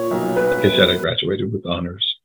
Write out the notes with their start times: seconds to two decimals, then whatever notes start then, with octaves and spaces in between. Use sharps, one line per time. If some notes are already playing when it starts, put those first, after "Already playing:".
Already playing: A#2 C#5
0.11 B1
0.36 B3 B4
0.63 F#2